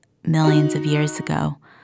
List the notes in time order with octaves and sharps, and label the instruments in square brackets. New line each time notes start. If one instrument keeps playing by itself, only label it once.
[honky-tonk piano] D#4 F#4